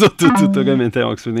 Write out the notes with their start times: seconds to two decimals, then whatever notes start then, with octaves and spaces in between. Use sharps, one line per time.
0.25 C#4
0.30 B3
0.35 G3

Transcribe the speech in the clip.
outro doutoramento em Oxford